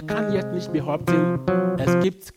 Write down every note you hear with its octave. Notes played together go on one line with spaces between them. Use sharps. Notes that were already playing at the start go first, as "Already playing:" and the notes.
Already playing: D#3
G#3
C3
F3
C3 F3
F3 F#3
C3 F3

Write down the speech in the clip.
kann jetzt nicht behaupten, es gibt